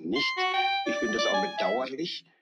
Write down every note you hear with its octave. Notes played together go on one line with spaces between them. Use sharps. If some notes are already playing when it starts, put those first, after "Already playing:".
C6
F#4
G5
D5
D5
G#5
E5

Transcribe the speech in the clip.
nicht. Ich finde das auch bedauerlich,